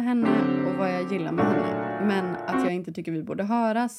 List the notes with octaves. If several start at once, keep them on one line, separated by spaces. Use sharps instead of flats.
D3 F#3 C4 G4
A#2 F#3 A3 D4 F#4
C4 F#4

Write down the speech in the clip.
henne och vad jag gillar med henne men att jag inte tycker vi borde höras